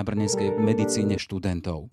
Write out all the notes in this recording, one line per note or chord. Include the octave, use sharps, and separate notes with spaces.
B2 A4
A#4
G3 A4
D4 A#4
A4
A#3
D4 G4
B2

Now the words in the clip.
brnenskej medicíne študentov?